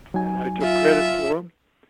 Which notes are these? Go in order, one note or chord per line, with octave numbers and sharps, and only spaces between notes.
F#3 D#4 G#5
F4 E5